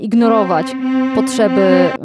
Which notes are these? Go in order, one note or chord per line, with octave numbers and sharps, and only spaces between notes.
C4
C4
C4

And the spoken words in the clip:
ignorować potrzeby